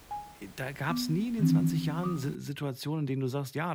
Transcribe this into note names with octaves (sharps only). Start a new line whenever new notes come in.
G#5
B3 D6
D#3 E3 C4 D4
D6 D#6